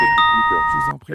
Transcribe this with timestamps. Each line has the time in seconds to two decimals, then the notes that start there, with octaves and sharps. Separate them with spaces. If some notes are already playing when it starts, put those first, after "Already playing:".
Already playing: A#5 A#6
0.18 D#6